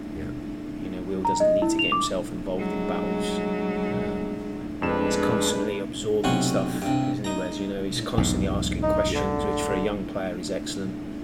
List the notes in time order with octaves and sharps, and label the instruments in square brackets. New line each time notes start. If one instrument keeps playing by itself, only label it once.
[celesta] A#5
D#5
E4
F7
D6
[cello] F#3 [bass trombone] G#3
[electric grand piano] F2 E7 [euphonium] G#3 [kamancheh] D4 B4
[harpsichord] B1 C3 C#4 C5 F#5 C#6
G2 C3
D#4 A#5
[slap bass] B1 E2 G#2
[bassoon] D#4
D3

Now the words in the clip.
yeah. You know, Will doesn't need to get himself involved in battles. Um, he's constantly absorbing stuff, isn't he, Wes? You know, he's constantly asking questions, which for a young player is excellent,